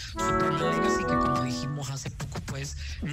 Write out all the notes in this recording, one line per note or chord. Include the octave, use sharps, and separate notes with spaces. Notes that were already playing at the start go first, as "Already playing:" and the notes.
F#3 A3 E4
E2 E3 A3 F#4
E3 B3 F#4 D5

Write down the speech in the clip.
Superman Legacy, que como dijimos hace poco, pues